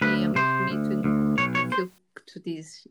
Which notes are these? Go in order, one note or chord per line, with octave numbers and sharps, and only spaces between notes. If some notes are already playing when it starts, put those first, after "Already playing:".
D2 B4
C3 C5
D2
D2
B1 C#5
C#5
C5